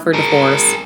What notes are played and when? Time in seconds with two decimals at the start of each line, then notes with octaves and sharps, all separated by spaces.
0.13 G#4 A#4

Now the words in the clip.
for divorce,